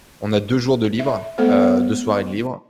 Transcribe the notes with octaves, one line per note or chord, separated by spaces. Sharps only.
E5
G#3 A3 B3 A4 C5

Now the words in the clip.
On a deux jours de libre, euh, deux soirées de libre.